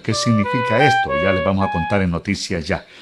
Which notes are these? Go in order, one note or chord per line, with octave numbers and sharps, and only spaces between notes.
D5
B4
G5
C#5
G#5